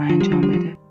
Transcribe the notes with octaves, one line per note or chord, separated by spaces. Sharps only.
F3 F4
G3 G4
F3 F4
G3 G4
F3 F4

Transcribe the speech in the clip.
انجام بده.